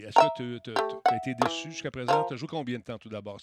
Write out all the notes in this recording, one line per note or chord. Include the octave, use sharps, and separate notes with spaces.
E5 G5 A#5
A3 G4
E5 F#5
C#3 E3
F3 F4 A#4